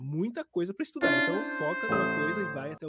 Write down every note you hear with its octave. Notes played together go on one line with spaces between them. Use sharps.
C#4 D4 E4 F4
C5
A1 A3 D#6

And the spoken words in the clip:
muita coisa para estudar, então foca numa coisa e vai até